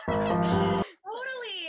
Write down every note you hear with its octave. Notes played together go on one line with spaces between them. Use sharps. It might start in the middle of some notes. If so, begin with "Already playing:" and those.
G#1
F3
G2